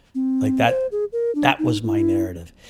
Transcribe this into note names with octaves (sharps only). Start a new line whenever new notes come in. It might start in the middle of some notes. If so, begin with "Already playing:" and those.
C4
C5
G#4
A#4
D4
D#4
E4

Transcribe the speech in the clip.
Like that, that was my narrative.